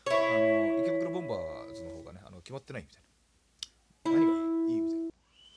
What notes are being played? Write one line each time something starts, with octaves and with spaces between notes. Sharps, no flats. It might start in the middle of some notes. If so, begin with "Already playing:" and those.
E4 C#5
E4